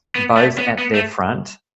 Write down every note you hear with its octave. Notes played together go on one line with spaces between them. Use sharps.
B3
A3
B3
B3
A3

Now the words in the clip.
both at their front